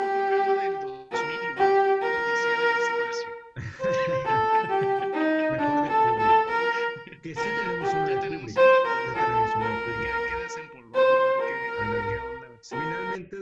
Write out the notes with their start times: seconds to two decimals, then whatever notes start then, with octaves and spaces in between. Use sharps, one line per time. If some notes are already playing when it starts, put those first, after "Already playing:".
Already playing: G4
1.12 A#4
1.57 G4
2.01 A#4
3.80 C5
4.25 A4
4.69 G4
5.13 D#4
5.58 D4
5.89 A4
6.18 A4
6.48 A#4
7.36 A#4
7.82 G4
8.56 C5
8.86 A#4
9.15 A4
9.60 A#4
10.94 C5
11.39 A#4
12.72 A#4